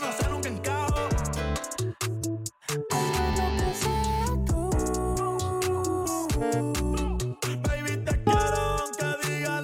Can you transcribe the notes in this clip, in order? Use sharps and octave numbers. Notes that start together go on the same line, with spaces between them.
G#3 A3 B4 D5 E5 F#5
F#3 D4 G4 A#4 E5
C4 E4 B4
G#2 C3 A3 G4 G#4 A5 B5
B1
A#3
G#4